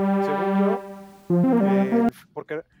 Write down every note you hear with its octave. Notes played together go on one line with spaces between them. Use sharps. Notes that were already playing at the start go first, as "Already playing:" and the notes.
Already playing: G3
F3
C4
A#3
G3
A#3